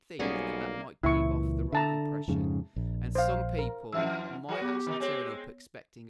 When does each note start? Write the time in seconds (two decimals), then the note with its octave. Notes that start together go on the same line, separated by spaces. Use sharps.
0.19 B1 G3 A#3 B3 C#4 G#4 D5
1.03 C#2 A#2 E3 E4 E5 C#6
1.72 D3 E5 A5 A#5
2.28 F2 G#2 C#3
2.76 A#1
3.15 C5 F5
3.59 A#4
3.93 F2 E3 E5 E6
4.49 F#3 F#4 G#4
4.61 B3 G4
4.86 D#3 C4 D#4
5.00 G#3 C4 C#5